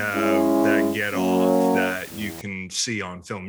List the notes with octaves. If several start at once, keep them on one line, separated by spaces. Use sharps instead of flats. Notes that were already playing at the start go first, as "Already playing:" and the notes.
G#3 C#4 E4
F#3 A#3 C#4
E2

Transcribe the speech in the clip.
have that get off that you can see on film.